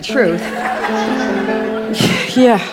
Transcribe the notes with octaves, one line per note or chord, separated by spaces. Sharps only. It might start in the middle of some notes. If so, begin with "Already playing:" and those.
A3
A3
C4
A3
G3
A3
A3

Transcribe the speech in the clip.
truth. yeah,